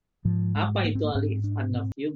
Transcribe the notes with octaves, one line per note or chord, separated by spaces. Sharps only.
G#2 F3
G#3
A#3
C4
A#3
G#2 C4
D4
C4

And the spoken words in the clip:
Apa itu al-nafyu?